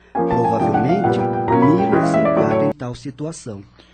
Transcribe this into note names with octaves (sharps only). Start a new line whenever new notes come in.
F3 A#3 C#4 G#5
A5
G#5
C3 F3 A3 D4 G5
F#5
F5
A#2 G3 B3 F#5
G5
G5
A#2 F#3 A#3 C#4 A#5
B5
G5
E3 G#3 C#4 G5
F5
E5
D5
A2 F#3 A3 D5
C#5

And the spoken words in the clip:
Provavelmente, Mirna se enquadra em tal situação.